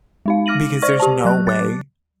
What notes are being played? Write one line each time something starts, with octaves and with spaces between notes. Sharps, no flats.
G#3 D#4 F5
D6 F6 A#6 D#7 F#7
C5 D5 C#6 F6
G4 A5
F#3 F#6
D6 F#6 A6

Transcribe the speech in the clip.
because there's no way